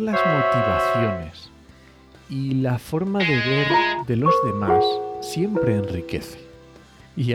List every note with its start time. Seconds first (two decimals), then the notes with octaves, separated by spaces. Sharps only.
0.13 F#4 C5 C#5 E5
3.20 G#3
3.70 F4 E5 A#5
4.26 A#4 C5 C#6
4.67 F4 G#4 F#5
5.55 E4 B4